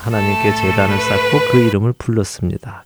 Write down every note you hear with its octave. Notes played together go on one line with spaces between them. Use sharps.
A2 A3 A4
B4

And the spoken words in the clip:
하나님께 제단을 쌓고 그 이름을 불렀습니다.